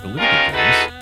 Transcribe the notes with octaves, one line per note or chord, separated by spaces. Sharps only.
D#3 G#3 C#4 F4 G4 A#4
D#4 E4 F#4 G#4 A4 B4